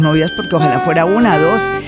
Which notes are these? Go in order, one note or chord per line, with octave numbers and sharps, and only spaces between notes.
G6
F#4
D#4
G4